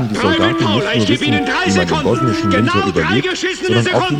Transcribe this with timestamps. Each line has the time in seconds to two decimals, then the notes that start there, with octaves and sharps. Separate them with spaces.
0.22 E4 D6
0.64 D#5
1.23 G4 A#4 F#5
2.12 D#4 E4 E6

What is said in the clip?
müssen die Soldaten nicht ich nur gebe wissen, Ihnen drei wie man den Sekunden. bosnischen Winter Genau drei überlebt, geschissene sondern auch, wie Sekunden.